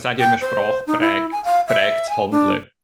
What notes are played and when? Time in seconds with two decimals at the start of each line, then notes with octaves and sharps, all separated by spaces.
0.20 G5
0.41 C5
0.87 D#4
1.01 E4
1.32 G#5
1.45 F5
1.68 E5
2.09 G#5
2.31 D4